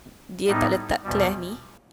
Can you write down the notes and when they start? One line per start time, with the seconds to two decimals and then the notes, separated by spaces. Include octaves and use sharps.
0.47 A2 G3 B3 D#4
1.04 E2 B2 G3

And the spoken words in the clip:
dia tak letak clear ni